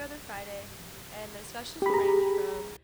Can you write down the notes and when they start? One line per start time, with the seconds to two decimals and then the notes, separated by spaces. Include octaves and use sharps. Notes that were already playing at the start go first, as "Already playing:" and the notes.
1.82 G4
1.86 B5
1.90 G#4
1.94 A#5